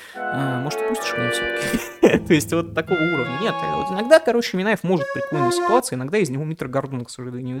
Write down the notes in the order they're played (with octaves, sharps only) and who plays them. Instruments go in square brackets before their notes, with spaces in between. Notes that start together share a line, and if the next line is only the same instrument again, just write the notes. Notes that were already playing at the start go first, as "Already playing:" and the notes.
[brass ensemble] G#3 B3 F4 E5 F#5
A3 C#4
F#1 A#2 C#3 G4 B4 D5
[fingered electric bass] D1 E2 G#2
[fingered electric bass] E3 [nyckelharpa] F5
[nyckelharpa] C#5 G#5
[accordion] C#5
F4
F4